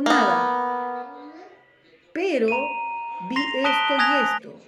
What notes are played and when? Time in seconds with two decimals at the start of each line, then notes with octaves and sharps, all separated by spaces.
0.06 A#3 B3
2.48 A#5 D#7
3.36 C6 A#6 C7 F7
3.64 A5 D#6 F#6 B6 D7 G7
3.98 G#5 D#6 F#6 G#6 A#6 F7